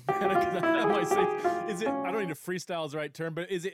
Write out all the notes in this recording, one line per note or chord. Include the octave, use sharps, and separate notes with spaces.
G4
G4
F4
E4
G#4
G4
G4
G#4
F4
C#4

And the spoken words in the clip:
man. Because I might say, is it? I don't need to freestyle is the right term, but is it?